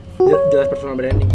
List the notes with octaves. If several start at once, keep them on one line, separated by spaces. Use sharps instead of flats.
F#4
G4
C#5